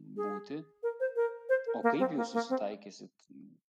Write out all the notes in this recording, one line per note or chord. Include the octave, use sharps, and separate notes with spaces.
G#4
A#4
C5
A#4
C5
A#4
A#3
C4
A#3
A#3
C4